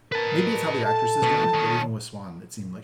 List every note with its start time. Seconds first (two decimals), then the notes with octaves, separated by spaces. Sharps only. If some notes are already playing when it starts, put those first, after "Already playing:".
0.12 A#4 B4 A5
0.85 A4 A5
1.23 B2 A3
1.54 D#3 C#4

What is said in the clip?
Maybe it's how the actress is doing it, but even with Siuan, it seemed like